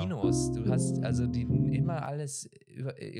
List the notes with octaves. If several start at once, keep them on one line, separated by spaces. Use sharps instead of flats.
C2 D#4 F4
C3 F3 G#3
E1
D2 C3